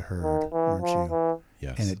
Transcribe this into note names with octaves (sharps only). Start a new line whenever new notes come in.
D#3
E3
F3
E3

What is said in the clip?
herd, weren't you? Yes. And it